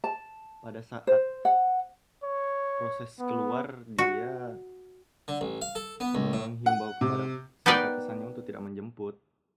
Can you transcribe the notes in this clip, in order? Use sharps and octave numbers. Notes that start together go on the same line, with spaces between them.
A5
C5
F#5
C#5
B3
F#4
D3
A1
F5
A4
B3
C#2
A2
F#5
C3
B3 D#4 A#4 B4 D5 G5